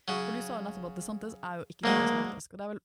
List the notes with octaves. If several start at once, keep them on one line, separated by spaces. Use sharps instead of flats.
C#3 F#3
D2 F#3 G#3 A#3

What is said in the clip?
For du sa jo nettopp at DeSantis er jo ikke karismatisk, og det er vel,